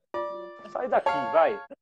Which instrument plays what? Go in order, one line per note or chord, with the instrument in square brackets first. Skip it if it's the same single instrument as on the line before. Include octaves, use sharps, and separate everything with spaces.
[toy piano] F4 [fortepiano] D5
[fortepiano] C#5 F5 [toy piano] A5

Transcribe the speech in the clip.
Sai daqui, vai.